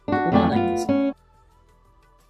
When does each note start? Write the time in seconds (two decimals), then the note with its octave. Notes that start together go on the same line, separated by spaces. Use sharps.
0.08 D4 F#4
0.32 F2 D3 A3 D5 G5 G#5
0.52 B3 F4
0.89 C#4